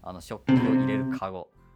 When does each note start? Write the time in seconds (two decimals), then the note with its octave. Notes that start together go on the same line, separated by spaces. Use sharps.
0.49 C3
0.57 B2
0.65 C3